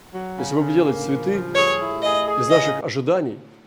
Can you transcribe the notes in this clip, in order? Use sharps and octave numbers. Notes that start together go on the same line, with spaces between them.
F#3
C#3
C#3
A#3
C#3
F3
G#4 C#5
E4
G#4 D#5
G#4
C#3 D#5